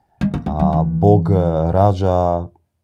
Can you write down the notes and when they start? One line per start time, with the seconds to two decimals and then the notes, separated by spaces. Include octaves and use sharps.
0.21 G#3
0.34 A#3
0.46 G#3
0.59 F#3
0.73 E3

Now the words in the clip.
A Bog rađa